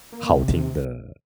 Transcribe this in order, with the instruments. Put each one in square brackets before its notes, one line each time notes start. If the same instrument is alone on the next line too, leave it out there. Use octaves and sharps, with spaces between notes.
[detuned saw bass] A#3
C3